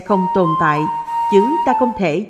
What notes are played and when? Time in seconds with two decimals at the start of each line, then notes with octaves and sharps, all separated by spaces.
0.08 A#5
0.41 C6
0.73 C6
0.77 A#5
1.05 A#5
1.68 A5